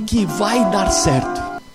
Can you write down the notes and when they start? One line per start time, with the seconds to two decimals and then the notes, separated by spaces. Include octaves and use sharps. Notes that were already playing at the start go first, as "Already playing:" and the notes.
0.17 C4 D4
0.29 F4 G4
0.41 E4 F#4
0.52 E4 F#4
0.64 D4 E4
0.76 F4 G4
0.87 E4 F#4
1.00 F4 G4
1.23 F4 G4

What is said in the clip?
que vai dar certo.